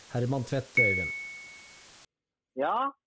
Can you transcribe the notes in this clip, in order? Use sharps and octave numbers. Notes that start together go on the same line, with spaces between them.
C#7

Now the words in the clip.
Herman Tvedt, Øyvind. Ja,